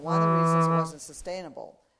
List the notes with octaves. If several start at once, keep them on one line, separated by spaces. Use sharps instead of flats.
E3